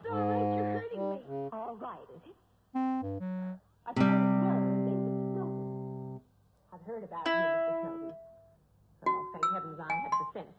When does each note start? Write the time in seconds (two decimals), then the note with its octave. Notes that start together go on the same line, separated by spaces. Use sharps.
0.06 G#2
0.93 G3
1.25 C#3
2.75 C4
3.03 G2
3.20 F#3
3.96 C3 G3
7.26 E4
9.06 F#4
9.43 E6
9.90 G#5
10.12 C6